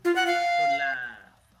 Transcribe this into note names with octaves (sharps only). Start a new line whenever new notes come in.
F4
F#5
F5